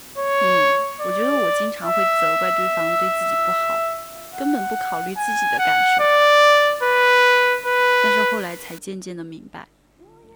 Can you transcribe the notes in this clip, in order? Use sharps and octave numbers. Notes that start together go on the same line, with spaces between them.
C#5
D5
E5
F#5
G#5
F#5
D5
B4
B4